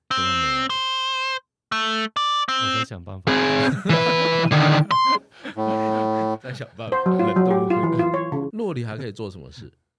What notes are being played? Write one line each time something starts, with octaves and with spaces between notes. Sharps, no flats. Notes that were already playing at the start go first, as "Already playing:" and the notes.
C4
C5
A3
D5
C4
C4 G#4
E3 B4
D3 D#3
C6
A2
C5
F#3
F4
F#3
G4
F4
E3
F4
C#5
C#3